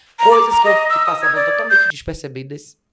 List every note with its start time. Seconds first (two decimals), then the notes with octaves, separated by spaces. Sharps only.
0.19 A#5
0.31 D6
0.51 A#5
0.65 D#5
0.90 E6
1.06 D#6
1.22 G#6
1.36 D5
1.70 G6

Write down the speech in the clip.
Coisas que, eu, que passavam totalmente despercebidas,